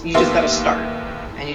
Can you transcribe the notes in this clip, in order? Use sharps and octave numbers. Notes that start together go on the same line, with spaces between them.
D#2 A#3 B3 E5 C6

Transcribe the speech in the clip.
You just got to start and you